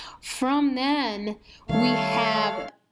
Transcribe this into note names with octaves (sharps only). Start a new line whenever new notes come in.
D#3 G3 A3 A4 C#5 F5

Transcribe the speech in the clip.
from then, we have